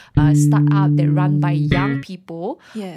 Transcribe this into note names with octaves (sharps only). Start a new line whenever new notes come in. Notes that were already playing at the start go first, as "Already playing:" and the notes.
D3
C#3